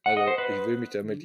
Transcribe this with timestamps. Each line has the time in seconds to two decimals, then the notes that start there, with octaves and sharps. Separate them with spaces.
0.06 F#5
0.17 D#5
0.27 C5
0.38 B4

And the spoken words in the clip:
Also ich will mich damit mhm.